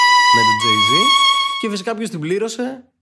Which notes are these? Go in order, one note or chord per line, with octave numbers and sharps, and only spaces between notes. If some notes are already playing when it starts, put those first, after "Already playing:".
Already playing: B5
C#6